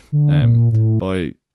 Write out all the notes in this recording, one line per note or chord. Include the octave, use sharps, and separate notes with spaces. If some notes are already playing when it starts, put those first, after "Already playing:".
D3
A#2
A2